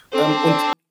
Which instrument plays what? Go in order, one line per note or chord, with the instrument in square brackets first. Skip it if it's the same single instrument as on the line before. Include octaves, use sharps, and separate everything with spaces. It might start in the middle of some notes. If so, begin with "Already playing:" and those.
[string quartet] C4 D4 [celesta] A4
[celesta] A5
D5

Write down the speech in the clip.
Ähm, und